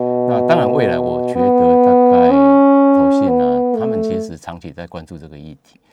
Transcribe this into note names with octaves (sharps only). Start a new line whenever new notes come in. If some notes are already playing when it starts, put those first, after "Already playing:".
Already playing: B2
B3
C#4
B3
A3